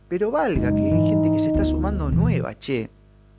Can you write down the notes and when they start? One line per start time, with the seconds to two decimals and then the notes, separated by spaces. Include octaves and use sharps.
0.55 F#2 C#3 G#3 D#4
0.91 G#2 E3 F3
1.54 D2 B3 F4
2.08 B2 E3